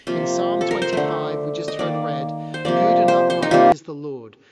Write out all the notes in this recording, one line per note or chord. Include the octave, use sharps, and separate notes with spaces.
C3 F3 A#3 F4
A4
A#4
C5
D3 A3
D#5
D#3 A#3 D5
C5
C3 F3 A#3 D5
C5
C5
D#4
C3 G3 A#3 F4